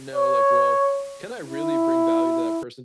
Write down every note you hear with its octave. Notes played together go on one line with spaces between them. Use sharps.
C#5
E4